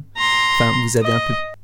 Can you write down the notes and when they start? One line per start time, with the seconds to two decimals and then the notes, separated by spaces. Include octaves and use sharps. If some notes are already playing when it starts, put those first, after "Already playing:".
0.17 A#5 C6
1.03 D#5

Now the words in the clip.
Enfin, vous avez un peu